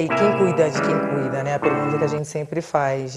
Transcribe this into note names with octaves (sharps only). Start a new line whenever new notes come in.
A2 C3 A#3 E4 E5 G#5
C#3 E3 G3 G#3
A2 D3 F#4 C5